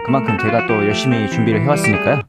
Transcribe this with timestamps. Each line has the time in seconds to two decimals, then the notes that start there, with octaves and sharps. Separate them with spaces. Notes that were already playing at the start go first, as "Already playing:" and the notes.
Already playing: A#4
0.08 A3
0.28 C4 A4
0.39 F#4
0.48 F3 F4
0.59 F#4
0.69 F3 G4
0.91 A3
1.11 C4
1.32 E3
1.52 E3
1.74 G3
1.84 G4
1.94 A3 G#4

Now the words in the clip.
그만큼 제가 또 열심히 준비를 해왔으니까요.